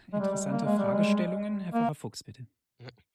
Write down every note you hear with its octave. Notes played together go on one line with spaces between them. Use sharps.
G#3
G3
A#3
G#3
G3
G#3
A#3